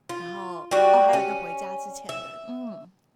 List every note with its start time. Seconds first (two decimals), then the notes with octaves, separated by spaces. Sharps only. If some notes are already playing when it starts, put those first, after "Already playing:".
0.09 F4
0.71 G3 F#4
1.13 C#4
2.09 E5